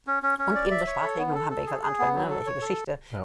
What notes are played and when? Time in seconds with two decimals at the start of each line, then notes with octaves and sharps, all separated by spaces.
0.07 C#4
0.23 C#4
0.39 C#4
0.55 D5
0.71 E5
0.87 C#5
1.03 A4
1.18 B3
1.35 A4
1.51 A4
1.67 G#4
1.82 G#4
1.99 B3
2.15 F#3
2.30 A4
2.46 C#5
2.62 A4